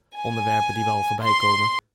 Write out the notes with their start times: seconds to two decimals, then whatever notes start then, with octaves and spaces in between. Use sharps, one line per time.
0.18 G#5
1.22 C6